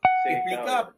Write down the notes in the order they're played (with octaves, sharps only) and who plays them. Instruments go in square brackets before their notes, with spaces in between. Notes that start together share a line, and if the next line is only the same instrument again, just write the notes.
[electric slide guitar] F#5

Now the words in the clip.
Sí, que explicaba claro.